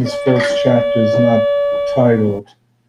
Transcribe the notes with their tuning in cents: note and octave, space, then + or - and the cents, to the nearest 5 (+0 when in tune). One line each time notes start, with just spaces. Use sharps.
D5 -45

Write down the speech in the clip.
This first chapter is not titled